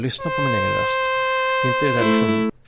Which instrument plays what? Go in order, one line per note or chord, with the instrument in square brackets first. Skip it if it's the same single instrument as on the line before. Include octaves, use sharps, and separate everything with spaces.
[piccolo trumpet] C5
[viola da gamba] A3 E4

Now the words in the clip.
lyssnar på min egen röst. Det är inte det där liksom